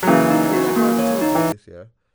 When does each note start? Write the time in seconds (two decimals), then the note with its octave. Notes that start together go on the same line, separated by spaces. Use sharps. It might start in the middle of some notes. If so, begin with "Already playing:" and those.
0.03 F#3
0.07 C#3 E3 A#3
0.30 D#4
0.53 F#4
0.76 A#3
0.99 C#5
1.22 D#4
1.35 E3